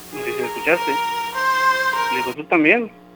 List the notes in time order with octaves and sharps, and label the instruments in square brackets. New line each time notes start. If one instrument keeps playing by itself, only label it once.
[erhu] G#4
A#4
A#4
C5
A#4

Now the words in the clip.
dice, ¿escuchaste? Le digo, ¿tú también?